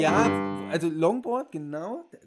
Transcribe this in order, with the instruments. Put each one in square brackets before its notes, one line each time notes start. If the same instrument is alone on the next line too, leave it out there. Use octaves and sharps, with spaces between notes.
[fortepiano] G2
D3
G2